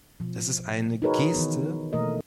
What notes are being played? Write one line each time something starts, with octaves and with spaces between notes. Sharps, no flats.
B2 F3
D#4 F#4 G#4 A#4 B4 C#5
D#3 E3 B3
B2 E3 A3 A#3 A#4 D#5